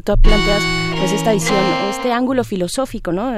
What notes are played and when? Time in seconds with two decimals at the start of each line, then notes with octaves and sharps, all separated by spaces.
0.25 E3 F#4 F#5
0.94 C#4 A#4
1.42 A#3 C4